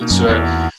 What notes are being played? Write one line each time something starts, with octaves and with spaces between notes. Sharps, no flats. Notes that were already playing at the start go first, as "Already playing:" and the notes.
Already playing: B2 A#3 D#4
F#2
E2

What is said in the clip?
het. So